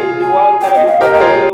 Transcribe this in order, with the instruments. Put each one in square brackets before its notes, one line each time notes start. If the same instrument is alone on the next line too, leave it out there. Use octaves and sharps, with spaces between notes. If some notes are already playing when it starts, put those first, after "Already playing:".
Already playing: [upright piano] F4 G#4
[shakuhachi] G#5
G5
D#5
F5
[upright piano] G4 A#4 [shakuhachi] D#5
[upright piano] A#4 [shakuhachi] D#5
[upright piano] F4 G#4
[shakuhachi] C#5